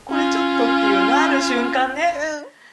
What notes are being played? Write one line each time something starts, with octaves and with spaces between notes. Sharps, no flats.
C#4 F4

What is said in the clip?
これちょっとっていうなる瞬間ね、うん。